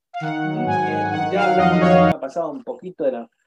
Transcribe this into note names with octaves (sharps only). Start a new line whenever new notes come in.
F5
D#3 F#5
F#3
G#2 G#5
G#2
D#3 F#5
F#3 F5
F2 D#5
F2 C#5